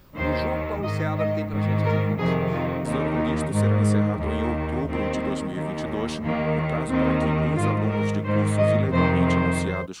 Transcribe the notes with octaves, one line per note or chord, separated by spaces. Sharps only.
D#2 D#3 C5
G#2 D#3 D#5
D#5
G#2 D#3
A#4
F2 C3 D#3 G#4
F4
D#2 D#3 D#4
G#2 D#3
D#2 D#3
D#2 D#3 C4
D#2 D#3
D#2 D#3 A#3
D#2 D#3 C4
G#2 D#3 F4
A#4
G#2 D#3 C5
D#5
F2 C3 D#3 C5
C5